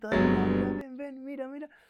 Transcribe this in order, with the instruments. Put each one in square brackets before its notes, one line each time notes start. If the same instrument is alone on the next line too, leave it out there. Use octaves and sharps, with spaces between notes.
[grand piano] G1 G#3 A6 [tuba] G2 [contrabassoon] B2 [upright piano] F#3